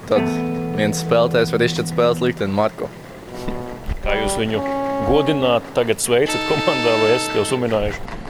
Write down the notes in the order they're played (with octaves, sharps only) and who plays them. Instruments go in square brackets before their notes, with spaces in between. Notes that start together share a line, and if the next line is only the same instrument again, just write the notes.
[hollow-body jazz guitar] E2 A3 B3
[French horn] B2
G3
C#4
[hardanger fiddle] D#4 A4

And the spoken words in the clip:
tad viens spēlētājs var izšķirt spēles likteni Marko. Kā jūs viņu godināt, tagad sveicat komandā vai esat jau suminājuši?